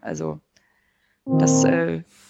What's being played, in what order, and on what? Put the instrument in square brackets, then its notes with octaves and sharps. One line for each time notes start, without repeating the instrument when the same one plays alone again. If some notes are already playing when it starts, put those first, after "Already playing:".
[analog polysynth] A#2 D#3 [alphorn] C4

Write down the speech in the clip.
Also das, äh,